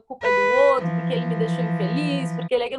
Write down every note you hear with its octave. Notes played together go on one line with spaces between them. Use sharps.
B4
E3 F3